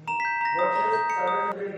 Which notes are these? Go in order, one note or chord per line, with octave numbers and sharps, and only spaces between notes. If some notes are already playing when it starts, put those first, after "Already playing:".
A#5 E7
B6
G6
A#5 A#6
D#6
A#5
G6
A#5 C#7
D#6